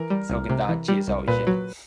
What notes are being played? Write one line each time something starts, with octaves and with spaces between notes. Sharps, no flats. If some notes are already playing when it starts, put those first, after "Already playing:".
Already playing: E3 A#4
G3
C2
C3
E3
G3
C2
A#2 B4
F#3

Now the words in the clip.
稍微跟大家介绍一下？